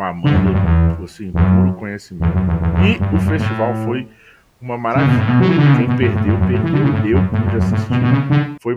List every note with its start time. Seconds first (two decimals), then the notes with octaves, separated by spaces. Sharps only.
0.24 D3
0.33 F#2
0.43 F#2
0.53 G2
0.63 E2
1.34 E2
1.41 F#2
2.20 E2
2.34 F#2
2.47 E2
2.60 E2
2.72 E2
2.79 F#2
2.99 G2
3.12 F#2
3.25 G2
3.39 A2
4.95 C#3
5.06 B2
5.16 A2
5.28 B2
5.40 F#3
5.48 E3
5.57 D3
5.66 C#3
5.74 B2
5.87 B2
6.01 A2
6.14 A2
6.26 G2
6.39 F#2
6.52 A2
6.63 E3
6.73 D3
6.83 C#3
6.92 A2
7.12 F#2
7.32 A2
7.45 G2
7.58 F#2
7.71 A2
7.90 B2
8.02 B2
8.11 C#3
8.30 D3